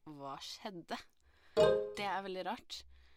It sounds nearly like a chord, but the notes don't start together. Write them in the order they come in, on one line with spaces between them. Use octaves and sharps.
G#3 G#4 C5